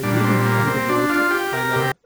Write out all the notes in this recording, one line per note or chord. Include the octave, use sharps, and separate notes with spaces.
A#2 G3 D4
D4
C4
C4
A#3
C4
D4
F4
G4
A#4
C3 G4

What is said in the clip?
jedem Angebot einer,